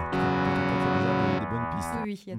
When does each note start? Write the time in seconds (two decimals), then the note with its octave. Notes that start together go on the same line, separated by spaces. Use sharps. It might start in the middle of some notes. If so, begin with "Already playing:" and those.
Already playing: E2 E3 B3 F#4
0.12 C#3 F#3
1.02 E2 E3 B3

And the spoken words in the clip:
En tout cas, dans ta tête, il y a déjà des, des bonnes pistes. Oui, oui, il y a Mm.